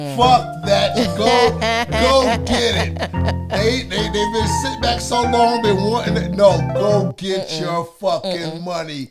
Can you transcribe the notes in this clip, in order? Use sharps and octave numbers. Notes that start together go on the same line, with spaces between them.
D2 D3 F3 E5
F5
F2 D3 F3 F5
G5
F5
E5
G2 F3 D5
C5
D5
E2 E3 D5
D2 D3 F3
F2 E3
F2 E3
F2 C3 F3 A#5
D2 C3 F3
C2 C3 E3 A5
A#5
E2 C3 E3 A5
A#5
A5
D2 C3 F3
F5
F2 E3 G5
F5
A5
A#5
D2 C3 F3 A5
D2 D3 F3
D2 C3 E3 A5
G5
E5
C5
D5
C3 F3 D5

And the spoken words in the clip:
Fuck that. Go, go get it. They, they, they've been sitting back so long, been wanting it. No, go get your fucking money.